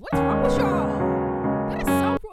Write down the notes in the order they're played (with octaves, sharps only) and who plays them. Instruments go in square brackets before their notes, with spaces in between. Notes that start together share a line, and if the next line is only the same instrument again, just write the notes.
[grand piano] D#2 C#4
G#3
B3
C#3
G#3
C#3 F#3
C#3 G#3
F#2 C#4